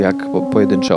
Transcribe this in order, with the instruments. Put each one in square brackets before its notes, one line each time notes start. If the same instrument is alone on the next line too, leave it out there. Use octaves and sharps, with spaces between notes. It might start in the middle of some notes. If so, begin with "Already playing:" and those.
Already playing: [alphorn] C#4
C4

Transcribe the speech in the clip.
jak pojedyncze